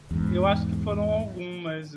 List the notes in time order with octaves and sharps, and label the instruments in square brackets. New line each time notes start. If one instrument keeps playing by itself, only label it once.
[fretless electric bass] E2 G#2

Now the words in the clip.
eu acho que foram algumas.